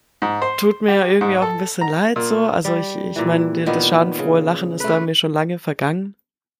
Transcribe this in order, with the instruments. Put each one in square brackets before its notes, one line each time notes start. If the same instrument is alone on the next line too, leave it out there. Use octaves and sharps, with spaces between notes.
[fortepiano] G#2
C5
G4
G#2
A4
A#5
A#2
[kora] G3
A#2 E3
A#2 D#3 B3
C#3
A3 B4